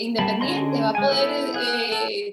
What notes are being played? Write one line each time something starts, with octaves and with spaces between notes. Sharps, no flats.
G3 A#3 A5 B5
D3 C#4 G#4 D#5 C6
G#3 G#5
B3 E4 A4 C5
G#4 F#5
A4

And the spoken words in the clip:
independiente, va a poder eh,